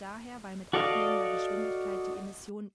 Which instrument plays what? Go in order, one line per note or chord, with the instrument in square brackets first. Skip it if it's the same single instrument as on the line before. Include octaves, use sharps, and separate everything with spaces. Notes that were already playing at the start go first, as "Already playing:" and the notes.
[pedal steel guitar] F#4 A4 D5 D#5 F5